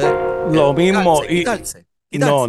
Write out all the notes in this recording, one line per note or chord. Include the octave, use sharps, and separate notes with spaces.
F#4 A#4 C5 F5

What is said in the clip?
Lo mismo, quitarse, y quitarse, no, quitarse.